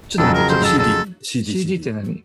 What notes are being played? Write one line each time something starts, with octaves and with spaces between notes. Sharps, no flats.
F2 C#3 F#3 A4
A#4
C5
A4
A4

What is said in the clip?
ちょっと待ってちょっと待って。CD CD CD って何？